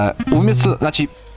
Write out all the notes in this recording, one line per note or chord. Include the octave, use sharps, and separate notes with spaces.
A#3
C4
B2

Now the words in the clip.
umjesto, znači,